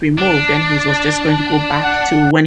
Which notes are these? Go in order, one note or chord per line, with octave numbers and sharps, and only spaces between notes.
D4
F#5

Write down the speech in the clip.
we moved and he was just going to go back to when